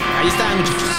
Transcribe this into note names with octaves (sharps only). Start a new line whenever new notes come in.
F#3 G#3 B3 D4 F4 G4